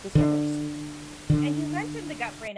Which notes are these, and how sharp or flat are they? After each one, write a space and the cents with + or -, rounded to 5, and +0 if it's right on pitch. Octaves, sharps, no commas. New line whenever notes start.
D3 +20
D3 +20